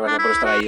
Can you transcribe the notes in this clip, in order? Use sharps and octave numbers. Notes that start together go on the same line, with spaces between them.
D4
E4
F#4